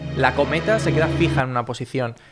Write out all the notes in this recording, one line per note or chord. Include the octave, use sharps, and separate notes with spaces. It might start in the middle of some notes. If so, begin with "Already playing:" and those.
Already playing: D#2 C#3 E3 D#5
E4
D#4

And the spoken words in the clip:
La cometa se queda fija en una posición